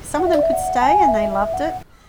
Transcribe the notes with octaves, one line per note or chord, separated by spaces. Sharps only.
F#5
E5
D5
E5
F#5
A5
G#5
E5
E5
F#5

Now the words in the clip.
Some of them could stay, and they loved it,